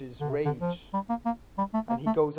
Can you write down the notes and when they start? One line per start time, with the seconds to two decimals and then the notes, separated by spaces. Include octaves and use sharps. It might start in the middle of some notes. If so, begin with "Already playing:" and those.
0.20 D3
0.29 C3
0.45 D3
0.61 F3
0.94 G3
1.09 A#3
1.26 A#3
1.58 G3
1.74 A3
1.89 A#3
2.06 A3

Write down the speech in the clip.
is rage. And he goes